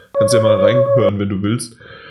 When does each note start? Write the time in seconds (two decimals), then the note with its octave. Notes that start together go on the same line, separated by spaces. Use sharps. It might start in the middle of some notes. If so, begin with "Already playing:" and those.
0.15 C#5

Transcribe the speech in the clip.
Kannst ja mal reinhören, wenn du willst.